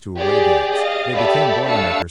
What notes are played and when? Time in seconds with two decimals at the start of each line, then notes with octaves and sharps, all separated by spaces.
0.16 G4 G#4 D5
0.73 D#5 F5
1.15 G4 A4 D5 E5 B5
1.66 A3 D4 F5 E6 C#7